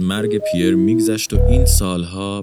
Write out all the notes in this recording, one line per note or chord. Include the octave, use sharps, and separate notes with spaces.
G#4
D#5
E4
D1 B4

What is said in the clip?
مرگ پیر میگذشت و این سالها